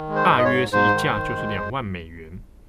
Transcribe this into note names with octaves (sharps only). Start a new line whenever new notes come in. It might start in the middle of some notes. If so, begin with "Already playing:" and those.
Already playing: D#3
G#3
C5
G#2
D#5
C#5
G#2
G#2 C5
D#3
D#3
G#3